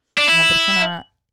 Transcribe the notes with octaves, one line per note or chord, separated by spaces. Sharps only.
D4
E4